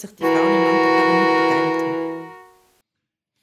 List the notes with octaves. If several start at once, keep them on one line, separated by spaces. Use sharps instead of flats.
E3 F#4 A#4